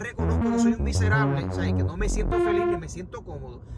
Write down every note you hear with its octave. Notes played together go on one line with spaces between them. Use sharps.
E2
A#3
C#2
F#2
C#3
F#2
F1
F4